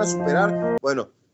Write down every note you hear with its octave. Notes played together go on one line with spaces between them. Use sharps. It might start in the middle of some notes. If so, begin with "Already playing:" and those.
Already playing: F3 C5
F3 D#5
A#3 C5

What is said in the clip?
a superar. Bueno,